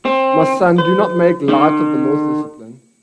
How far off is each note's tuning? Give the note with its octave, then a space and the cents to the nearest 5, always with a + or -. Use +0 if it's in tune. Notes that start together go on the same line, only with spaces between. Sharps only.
C4 +20
C5 -45
D#3 -45